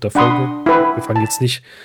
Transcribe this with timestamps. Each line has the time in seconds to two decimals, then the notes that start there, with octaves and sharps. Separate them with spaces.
0.15 D4 F#5 B5 C6 D#6
0.66 E4 B4
1.16 A5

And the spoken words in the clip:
der Folge. Wir fangen jetzt nicht,